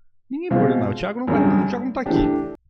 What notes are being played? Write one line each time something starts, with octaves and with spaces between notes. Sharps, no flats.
B2 G#3 C4 F4
G#1 F#2 D3 G3
E3 A3 D4 G4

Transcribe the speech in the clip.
ninguém vai coordenar. O Thiago não, tá- o Thiago não tá aqui.